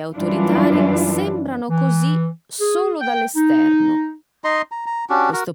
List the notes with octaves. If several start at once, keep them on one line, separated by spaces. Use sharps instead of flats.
F#2 E3 G3 D4 F4
E3
G#4
G5
D#4
D#4 D#5 A#5 C6
A#5
A#5
C#4 D4 F#4 G4
F#4 A#4